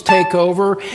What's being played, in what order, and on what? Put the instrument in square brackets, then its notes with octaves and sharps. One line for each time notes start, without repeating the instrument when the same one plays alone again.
[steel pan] A5